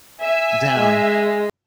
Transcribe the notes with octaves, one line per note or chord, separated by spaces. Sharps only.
E5 G#5
G#3